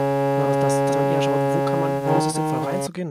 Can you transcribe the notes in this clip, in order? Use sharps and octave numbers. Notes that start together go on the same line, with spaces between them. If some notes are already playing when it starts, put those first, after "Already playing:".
Already playing: C#3
D#3
D#3
C#3